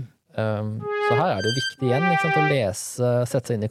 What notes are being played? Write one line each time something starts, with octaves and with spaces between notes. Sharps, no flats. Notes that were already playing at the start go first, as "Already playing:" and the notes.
G#4
G6
G4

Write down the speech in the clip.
Um, så her er det jo viktig igjen sant, å lese, sette seg inn i